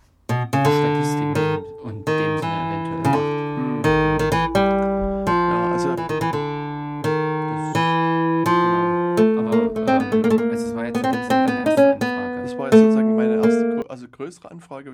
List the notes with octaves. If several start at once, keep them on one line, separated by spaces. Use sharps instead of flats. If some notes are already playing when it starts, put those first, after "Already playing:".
B2
C#3
D3
D#3
D#3
E3
C#3
D3
D#3
D#3
E3
G3
F3
E3
D#3
E3
D3
D#3
E3
F3
A3
A#3
A3
C4
B3
A3
A#3
A3
A#3
B3
C4
B3
C4
B3
D#4
C#4
B3
A3
A#3